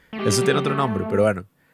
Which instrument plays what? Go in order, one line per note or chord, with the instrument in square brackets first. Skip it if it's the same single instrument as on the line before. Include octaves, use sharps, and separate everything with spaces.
[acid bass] A3
[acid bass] G#3 [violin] G4
[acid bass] G3
F#3
F#3
A3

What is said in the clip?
eso tiene otro nombre, pero bueno.